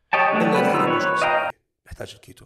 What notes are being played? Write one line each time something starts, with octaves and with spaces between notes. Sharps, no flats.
G4 C#5 D#5 G5 A5
F#3 A3 D4
G3 B3 C4 B4
D#3 D#4 F4 E6
B4 C#5
D#5 F5 G5 A#5